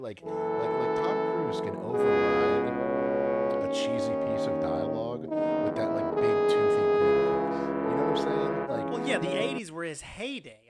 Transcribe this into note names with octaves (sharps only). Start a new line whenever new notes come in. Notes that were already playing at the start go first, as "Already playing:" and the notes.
F#1 F#2 E3 A4
C#2 B2 G#4
C#4
D#2 D#3
F#1 E2 D#3 D#4
E4
G#4
C#2 C#3 E3
A4
G#4
C#2 C#3 E3 C#4
B3
C#4